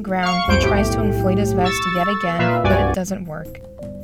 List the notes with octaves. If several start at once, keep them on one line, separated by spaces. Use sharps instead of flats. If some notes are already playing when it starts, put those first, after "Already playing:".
F5 C#6
C2 F2 C5 G6 D7
B1 A2 G4
C#6 E6 A6
A#2 B4 E5 F5
C2 G2 F#4 D5 G#5